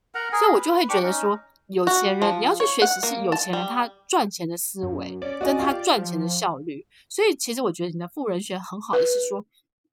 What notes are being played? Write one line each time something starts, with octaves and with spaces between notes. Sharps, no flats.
A#4 F#5 A#5
G#4 A#4 G#5
B4
D4 G4 C#6 D6
C#4 D#4
F#4
F3
C#5
F#5
A#3
A5
G3
F#2
C#4 D5
F#4 D#5 G#5
F4 G4
F3
B4